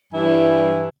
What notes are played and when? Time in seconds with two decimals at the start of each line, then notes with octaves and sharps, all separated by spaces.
0.13 G2 E3 E4 G#5